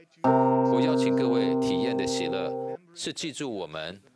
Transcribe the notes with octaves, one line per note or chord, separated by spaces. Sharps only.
C3 A#4